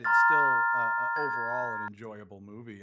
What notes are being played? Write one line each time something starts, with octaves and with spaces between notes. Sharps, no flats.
A#5 C6 F6 A6
G#6